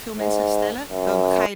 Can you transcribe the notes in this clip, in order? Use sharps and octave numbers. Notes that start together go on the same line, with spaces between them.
G#2
F#2